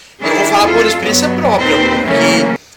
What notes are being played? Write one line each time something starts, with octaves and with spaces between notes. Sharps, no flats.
D#3 D4 E4 G#4
F2 F4 A4
G2 F#3 B3
D#2 A#2 C4 D#4 B4 C5
C#3 E3 F#3 A3 A#3 C#4